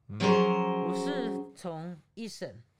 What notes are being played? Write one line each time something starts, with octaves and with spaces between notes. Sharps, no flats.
F3 F#3 C#4 G#4 A#4 C5